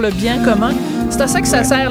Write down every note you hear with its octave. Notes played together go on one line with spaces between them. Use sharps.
C3
D#3
F3 A#3
G#3
F3 C4
G#3 A#3
C4
D#4
F3 A#3
G#3 A#3
D#3 C4
A#2
A#2
A#2